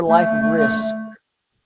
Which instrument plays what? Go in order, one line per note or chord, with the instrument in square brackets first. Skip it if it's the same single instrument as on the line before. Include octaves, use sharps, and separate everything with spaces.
[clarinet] A3
A3
A3
A3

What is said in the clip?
a life of risk,